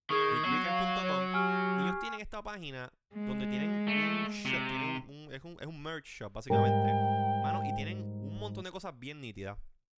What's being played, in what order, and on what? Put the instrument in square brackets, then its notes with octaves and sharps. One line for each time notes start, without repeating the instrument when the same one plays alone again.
[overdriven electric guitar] D#3 [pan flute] G#4 [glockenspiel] C#6 G#6 C7
[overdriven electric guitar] F#3 F#4 [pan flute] B3 [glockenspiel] C7
[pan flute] F5
C#5
[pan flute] G4 [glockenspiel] G#5 F6
[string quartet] G#3
[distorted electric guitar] A3
C3
[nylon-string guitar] G#2 G3 A#4 [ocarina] G5